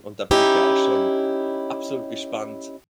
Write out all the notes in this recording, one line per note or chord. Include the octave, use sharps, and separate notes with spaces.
C#4 D#4 E4 G4